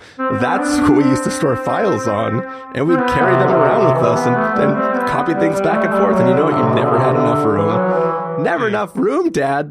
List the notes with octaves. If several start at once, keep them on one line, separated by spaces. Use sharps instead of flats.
C4
C4
B3
C4
D4
C4
C4
B3
C3
D3
C3
B2
C3
E3
B3
A3
G3
C4
B3
G3
G3
A3
G3
F#3
D3
C3
C3
B2
D3
C3
D3
E3
F#3
E3